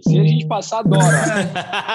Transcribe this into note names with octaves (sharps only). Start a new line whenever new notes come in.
D#3
D#3